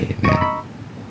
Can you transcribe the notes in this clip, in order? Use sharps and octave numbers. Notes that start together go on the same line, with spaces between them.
D#5 A#5 B5 C#6 E6